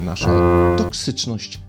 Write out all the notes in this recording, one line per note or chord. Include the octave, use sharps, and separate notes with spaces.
F2